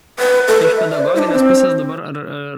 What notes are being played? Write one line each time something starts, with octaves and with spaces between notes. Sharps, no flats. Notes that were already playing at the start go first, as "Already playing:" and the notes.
B4
A4
B4
E5
D5
B4
C5
E4
D4
C4